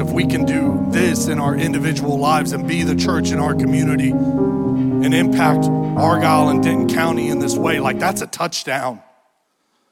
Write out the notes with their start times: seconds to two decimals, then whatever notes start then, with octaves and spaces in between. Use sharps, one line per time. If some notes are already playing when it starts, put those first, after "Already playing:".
Already playing: F2 D#3 A#3
0.12 C3
0.39 C#4
0.65 G2
0.92 A#3
1.19 D#3
1.45 C#3
1.72 C#3
1.98 C4
2.24 F3
2.51 C4
2.79 F2
3.05 G#3
3.32 D#3
3.58 C3
3.84 C3
4.11 C#4
4.37 G3
4.65 C3
4.91 C3
5.18 G#3
5.43 D#3
5.70 D#4
5.96 G#2
6.24 C4
6.50 G3
6.76 A#2
7.04 A#2
7.29 C#4
7.57 G#3
7.83 G#3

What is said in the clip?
If we can do this in our individual lives and be the church in our community and impact Argyle and Denton County in this way, like that's a touchdown.